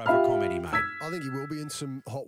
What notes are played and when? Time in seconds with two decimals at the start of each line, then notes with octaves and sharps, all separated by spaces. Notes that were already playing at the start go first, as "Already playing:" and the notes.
0.06 F4 G4 E5 F5 B5 F6
0.73 E6 G#6 B6